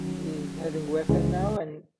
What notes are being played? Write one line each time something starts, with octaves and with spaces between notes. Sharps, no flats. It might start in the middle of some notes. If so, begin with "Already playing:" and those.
Already playing: D#3 F#3 C#4
C#2 C#3 E3 G#3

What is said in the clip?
is having weapon now, and